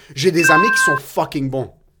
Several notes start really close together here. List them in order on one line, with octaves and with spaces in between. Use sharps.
E7 G6 C6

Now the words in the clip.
J'ai des amis qui sont fucking bons.